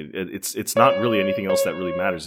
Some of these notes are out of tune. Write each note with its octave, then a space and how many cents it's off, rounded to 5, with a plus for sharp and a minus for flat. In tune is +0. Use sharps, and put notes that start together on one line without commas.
C#5 +15
C#5 -25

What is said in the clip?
It, it's it's not really anything else that really matters.